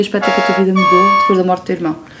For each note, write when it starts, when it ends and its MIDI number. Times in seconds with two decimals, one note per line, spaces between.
0.22 0.60 70
0.22 0.60 73
0.22 0.60 76
0.22 0.60 77
0.22 0.60 80
0.77 1.35 74
0.77 1.35 85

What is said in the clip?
aspecto é que a tua vida mudou depois da morte do teu irmão?